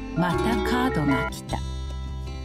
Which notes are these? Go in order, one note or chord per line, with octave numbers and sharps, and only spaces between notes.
E5 G#5 F6
D#4 F4 F#4
G#3 C#7
A4
A#6
E5 B5 F6 C7 C#7